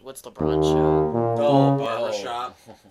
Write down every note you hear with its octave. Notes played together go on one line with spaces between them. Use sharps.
D#2
A#2
C#3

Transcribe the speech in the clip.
What's LeBron's show? oh, Oh. barbershop.